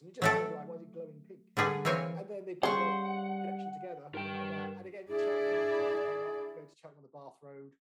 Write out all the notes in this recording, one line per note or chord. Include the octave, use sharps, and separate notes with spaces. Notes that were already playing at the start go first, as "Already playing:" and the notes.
F#3 A3 A4
D3 G3 G#4 B4
E3 A#3 C4 C#5 G#5
C#3 G3 C5 F#5 C#6
G2 A#4 G5
D4 E4 G#4 D5